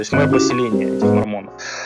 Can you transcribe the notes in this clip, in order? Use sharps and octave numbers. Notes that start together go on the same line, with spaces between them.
G#1 C4 D#5 F#6
C#3 E4 F#4 G4 D6 E7
C#6
G3 C4 A#4
G#2 B3 D#4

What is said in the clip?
есть мэр поселения этих мормонов.